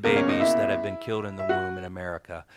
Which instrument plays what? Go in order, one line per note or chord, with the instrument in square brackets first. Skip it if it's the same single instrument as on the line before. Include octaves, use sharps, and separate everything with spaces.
[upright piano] C#2 B2 A#3 A#4
C#4 C#5
D#4 D#5
E4 E5
E5
F#4 F#5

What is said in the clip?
babies that have been killed in the womb in America